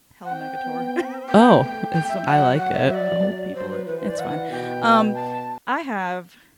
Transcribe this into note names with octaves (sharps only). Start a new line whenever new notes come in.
F#5
C4 G5
B3
C4
B3 G5
A3 G5
G5
E5
F#3 F#5
F#5
E5
E5
D5
F#3
F#3 C5
B4
E3 B4
C5
D5
E3 F#5
B2 G5
A5